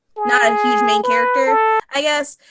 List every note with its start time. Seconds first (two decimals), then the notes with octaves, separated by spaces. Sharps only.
0.17 G#4
1.03 B4
1.47 A4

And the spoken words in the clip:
not a huge main character, I guess.